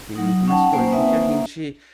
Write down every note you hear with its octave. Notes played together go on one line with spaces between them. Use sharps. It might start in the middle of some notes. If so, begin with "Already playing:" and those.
F#3 D#4
C#4 F#5 G5 A5
A#3 C5 G#5
C4 D#4 B4 E5
A#3